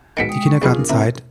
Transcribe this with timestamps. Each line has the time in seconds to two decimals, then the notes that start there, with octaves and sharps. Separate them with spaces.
0.17 G#2 B2 D#3 B6 C#7 D7
0.29 G#3 G5 D#6
0.46 C#6
0.62 B1 G3 F4 G#4 B4
0.76 D4 A#4
0.89 C3 E4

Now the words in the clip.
die Kindergartenzeit